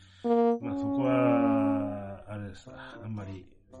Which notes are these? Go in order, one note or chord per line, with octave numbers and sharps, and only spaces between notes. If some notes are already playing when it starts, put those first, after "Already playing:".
A#3
C#4